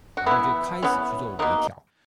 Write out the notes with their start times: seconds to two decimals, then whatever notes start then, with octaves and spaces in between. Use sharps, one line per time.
0.17 F#4
0.26 E3 B3 E4
0.83 E3 B3 C#4
1.39 B2 A#3 D#4